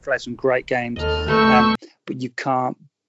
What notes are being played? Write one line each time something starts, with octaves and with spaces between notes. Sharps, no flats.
D#2 A4 D#5 F6
A3 B4 D#5 C#6 E6 G6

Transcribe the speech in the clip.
Played some great games, um, but you can't